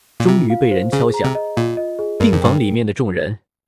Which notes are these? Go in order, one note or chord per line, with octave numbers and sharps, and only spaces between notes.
A#2
C3 F4
F5
C5
C#3 G#4
A#5
C3
D#5
A#2 F4
D#5
G#4
G2 A#4
F2
G2 G5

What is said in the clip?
终于被人敲响。病房里面的众人